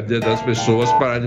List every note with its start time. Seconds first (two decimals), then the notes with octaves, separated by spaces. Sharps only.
0.22 F#2 G#3 A3 G4 D#5
0.36 A#3
0.55 A2 D5 F5 G5
0.82 A3 B3 D4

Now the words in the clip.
de, das pessoas pararem